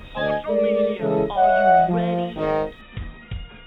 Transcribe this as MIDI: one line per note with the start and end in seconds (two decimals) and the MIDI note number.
0.15 0.35 38
0.15 0.35 75
0.15 0.35 80
0.47 0.93 56
0.47 0.93 57
0.47 0.93 70
0.47 0.93 74
1.00 1.22 49
1.00 1.22 52
1.00 1.22 56
1.00 1.22 64
1.00 1.22 69
1.35 1.83 73
1.35 1.83 75
1.35 1.83 76
1.35 1.83 78
1.88 2.25 53
2.36 2.63 32
2.36 2.63 51